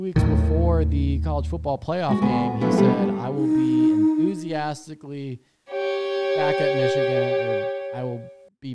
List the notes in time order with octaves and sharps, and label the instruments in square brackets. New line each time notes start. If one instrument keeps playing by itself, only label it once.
[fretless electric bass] D#2 A2 D#3
[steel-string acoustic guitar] G#3 F#4
D2 B3 D5 G#5
F3 F#3 A3 B3 D4 E4
B2 G3 B3 G4 A4
[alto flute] D#4
[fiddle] G4 C#5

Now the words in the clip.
weeks before the college football playoff game, he said, I will be enthusiastically back at Michigan, or I will be